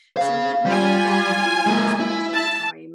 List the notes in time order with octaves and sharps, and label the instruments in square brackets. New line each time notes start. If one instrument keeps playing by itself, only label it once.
[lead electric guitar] G#4 F5
[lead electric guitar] G3 [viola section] F4 G#5
[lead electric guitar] G#3 A#3
E4
[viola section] A5